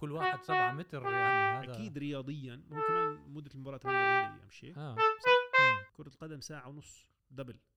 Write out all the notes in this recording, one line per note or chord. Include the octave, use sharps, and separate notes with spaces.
F#4
F#4
G4
A4
G4
A4
B4
C5